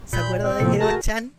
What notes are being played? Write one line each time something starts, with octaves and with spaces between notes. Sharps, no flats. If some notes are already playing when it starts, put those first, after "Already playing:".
A#2 B5 G6
C4
A2 C3 F3 A#3 A4
A3 F#4 G#4 A#4 A5 A#6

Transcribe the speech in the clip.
¿Se acuerda de Eo Chan?